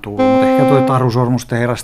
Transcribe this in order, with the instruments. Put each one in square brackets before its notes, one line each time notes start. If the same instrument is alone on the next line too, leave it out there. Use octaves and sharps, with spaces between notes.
[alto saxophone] C4